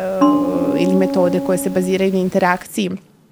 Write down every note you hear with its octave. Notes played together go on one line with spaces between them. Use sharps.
C#4 D4 C6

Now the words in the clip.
uh, ili metode koje se baziraju na interakciji